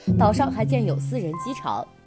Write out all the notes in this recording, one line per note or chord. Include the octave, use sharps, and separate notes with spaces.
E2 A2 F3 F#3
C4
C#3
C6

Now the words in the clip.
岛上还建有私人机场，